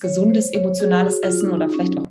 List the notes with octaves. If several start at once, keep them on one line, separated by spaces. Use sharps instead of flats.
C#5
C5
C#5
G#4
F#4
F4
D#4
D#4
C#4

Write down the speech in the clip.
gesundes emotionales Essen oder vielleicht auch